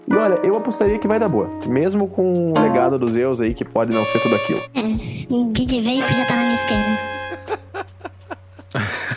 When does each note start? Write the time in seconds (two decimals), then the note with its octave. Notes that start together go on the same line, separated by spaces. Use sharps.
0.11 D#4 B4 D5
2.56 A3 F4 C#5 D#5
3.90 C#5 D5
5.97 C5 G#5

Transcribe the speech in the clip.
E olha, eu apostaria que vai dar boa. Mesmo com o legado dos Zeus aí, que pode não ser tudo aquilo. É, o Big Vape já tá na minha esquerda.